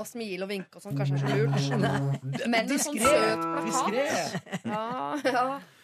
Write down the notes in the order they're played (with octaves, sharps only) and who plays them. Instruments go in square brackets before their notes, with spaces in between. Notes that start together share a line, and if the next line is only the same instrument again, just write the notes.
[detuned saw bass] C#3
[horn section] E3 [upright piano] E6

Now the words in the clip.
smile og vinke og sånn kanskje er så lurt. Men en sånn søt plakat. Ja, ja.